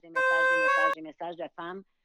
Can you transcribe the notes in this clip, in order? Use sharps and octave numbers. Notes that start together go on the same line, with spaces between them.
C5
C#5